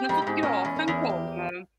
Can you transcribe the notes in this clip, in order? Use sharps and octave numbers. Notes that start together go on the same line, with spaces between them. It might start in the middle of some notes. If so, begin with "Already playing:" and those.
Already playing: G4
F2 G#3
A#2
G#2
A#2 C#4
E2
A#4
E2
G4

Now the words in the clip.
när fotografen kom.